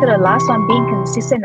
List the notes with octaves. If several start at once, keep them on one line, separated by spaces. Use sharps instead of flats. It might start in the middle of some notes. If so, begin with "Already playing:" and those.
Already playing: C3 E3 C6
C3 C#6
C#6
C3 C6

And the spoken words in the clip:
to the last one being consistent